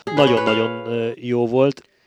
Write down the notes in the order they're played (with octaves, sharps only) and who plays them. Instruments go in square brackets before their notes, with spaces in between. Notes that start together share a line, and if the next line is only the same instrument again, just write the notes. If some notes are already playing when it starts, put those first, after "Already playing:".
[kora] G#4
B4
C#5
B4
F5